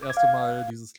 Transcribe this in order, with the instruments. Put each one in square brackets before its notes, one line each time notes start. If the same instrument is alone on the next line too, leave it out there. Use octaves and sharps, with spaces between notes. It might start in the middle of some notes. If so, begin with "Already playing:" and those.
[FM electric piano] D6
G#6
F5